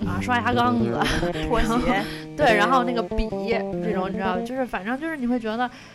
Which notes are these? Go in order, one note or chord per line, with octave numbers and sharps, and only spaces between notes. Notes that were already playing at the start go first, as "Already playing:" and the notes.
G2
A#2
A2
A#2
D3
D#3
F3
D#3
D#3
F3
A3
G3
G3
F3
G3
G3
A3
A3
A#3